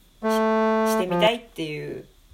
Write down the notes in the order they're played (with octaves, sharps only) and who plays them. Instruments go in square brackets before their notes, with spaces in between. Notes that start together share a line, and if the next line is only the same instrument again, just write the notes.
[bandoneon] A3
F3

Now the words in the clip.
してみたいっていう